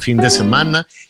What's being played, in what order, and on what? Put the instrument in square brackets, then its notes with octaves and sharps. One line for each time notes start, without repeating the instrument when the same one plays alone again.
[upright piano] F#4
[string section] G#3 B3 D4 F4 [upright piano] G4